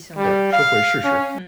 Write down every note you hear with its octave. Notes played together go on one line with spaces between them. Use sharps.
G3
F5
C#4